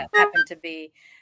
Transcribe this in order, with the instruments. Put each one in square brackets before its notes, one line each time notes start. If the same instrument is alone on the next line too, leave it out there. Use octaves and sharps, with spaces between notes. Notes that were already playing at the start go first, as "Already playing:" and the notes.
[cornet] G#4 [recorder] A#6
[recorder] G6